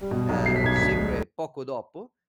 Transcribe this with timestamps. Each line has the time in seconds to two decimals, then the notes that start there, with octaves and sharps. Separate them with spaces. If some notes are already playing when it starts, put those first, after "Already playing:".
Already playing: G3
0.11 B2
0.29 B1
0.46 B2 C7
0.56 B6
0.64 B1 G#6
0.76 D2 B6
0.98 G#3